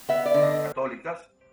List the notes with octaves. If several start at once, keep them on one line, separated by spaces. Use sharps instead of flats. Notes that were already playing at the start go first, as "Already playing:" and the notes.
B3 E5
D5
D3
D#5